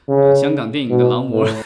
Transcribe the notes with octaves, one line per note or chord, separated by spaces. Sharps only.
C#3
B2
A2